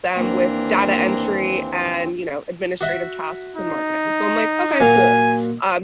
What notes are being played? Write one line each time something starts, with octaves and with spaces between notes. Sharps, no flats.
D#2 E3 A#3 C4 D4
F#4 E5
D#4
A#2 F#3 F5 G#5